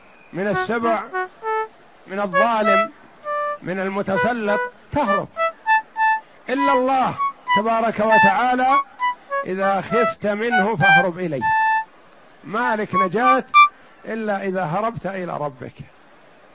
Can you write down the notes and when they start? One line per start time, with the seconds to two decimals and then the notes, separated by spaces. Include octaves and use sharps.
0.54 F#4
0.83 E4
1.13 F#4
1.44 A4
2.34 C#5
2.65 E5
3.26 D5
4.16 B4
4.47 B4
5.07 D5
5.38 E5
5.67 A5
5.98 A5
6.59 B5
7.19 C#6
7.49 B5
8.10 A5
8.70 C#6
9.01 B5
9.31 C#5
9.61 D5
9.91 E5
10.51 F#5
10.82 G5
11.43 A5
12.64 A5
12.94 C#6
13.24 D6
13.54 D6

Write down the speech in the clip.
من السبع من الظالم من المتسلط تهرب. إلا الله تبارك وتعالى إذا خفت منه فاهرب إليه. مالك نجاة إلا إذا هربت إلى ربك.